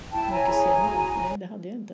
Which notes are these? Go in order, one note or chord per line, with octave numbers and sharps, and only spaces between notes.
E4 G5 A5
C#5 G#5 A#5
G#4 G#5 A#5
E4
F#4
C#5